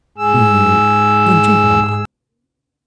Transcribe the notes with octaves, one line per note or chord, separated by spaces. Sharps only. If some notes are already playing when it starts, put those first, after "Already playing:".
G#2 G#4 E6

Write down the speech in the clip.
你问这个干嘛？